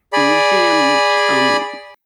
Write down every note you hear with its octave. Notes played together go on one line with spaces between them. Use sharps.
G#4 D5 B5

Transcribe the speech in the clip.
museums um,